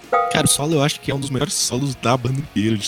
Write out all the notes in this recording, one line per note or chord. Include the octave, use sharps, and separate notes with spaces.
A#4 B4 F5 G5 D#6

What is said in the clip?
Cara, o solo eu acho que é um dos melhores solos da banda inteira, de